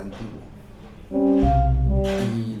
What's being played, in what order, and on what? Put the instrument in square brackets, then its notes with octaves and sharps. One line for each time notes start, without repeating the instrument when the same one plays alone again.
[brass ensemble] G3 C4 C#4
[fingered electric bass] B1 C3 [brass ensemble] F5
[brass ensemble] G3